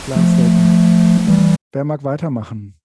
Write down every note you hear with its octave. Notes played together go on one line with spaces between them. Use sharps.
F3 A3
E3 G3